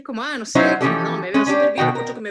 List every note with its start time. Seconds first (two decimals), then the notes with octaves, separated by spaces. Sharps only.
0.55 F#3 C#4 D#4 E4 C5
0.81 E3 F3 G3 C#4 G4 A4
1.34 G#3 C#4
1.47 C#4 D4 G4
1.78 B2 D#3 F#4 G5
1.95 A#4